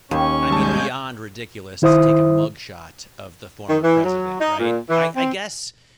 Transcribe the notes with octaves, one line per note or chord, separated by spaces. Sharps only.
D#2 C#4 C#6
G#1 G3 G#3 G#5 A5 G6
D#3 E4 C5 E5 D#6
D#3
E3
F#3
D#4
A#2
E3
C4